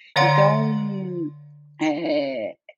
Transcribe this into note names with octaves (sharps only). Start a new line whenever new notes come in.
D3 C#5 D5 F5 F#5 C6